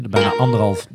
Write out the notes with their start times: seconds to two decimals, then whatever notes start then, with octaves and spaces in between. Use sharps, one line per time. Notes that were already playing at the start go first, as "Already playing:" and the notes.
0.16 A#4